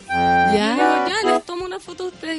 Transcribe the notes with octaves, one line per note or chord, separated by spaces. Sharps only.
F2 G5
C#4 F#4 B4 D5
B3 E4 G#4